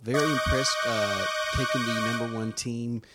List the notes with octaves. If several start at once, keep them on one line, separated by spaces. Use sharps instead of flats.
D#5 C#6 D6 F#6 G6 A#6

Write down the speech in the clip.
Very impressed uh, taking the number one team.